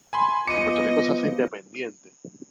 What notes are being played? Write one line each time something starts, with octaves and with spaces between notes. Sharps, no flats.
G#5 B5 C6
F3 B3 F4 D#5 D6 C#7 D#7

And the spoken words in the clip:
Si Puerto Rico se hace independiente,